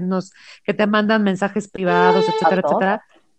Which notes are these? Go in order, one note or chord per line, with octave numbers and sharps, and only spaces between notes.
A4